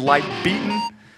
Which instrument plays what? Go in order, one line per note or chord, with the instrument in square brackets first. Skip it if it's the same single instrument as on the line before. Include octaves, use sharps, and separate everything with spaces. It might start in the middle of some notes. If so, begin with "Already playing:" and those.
[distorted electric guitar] G3 F#4
F4 G4
A#3 C#4
A#5